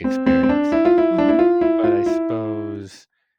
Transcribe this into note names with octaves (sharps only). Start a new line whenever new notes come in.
C4
C4
C4
D4
E4
F4
E4
D4
E4
F4
E4
F4
E4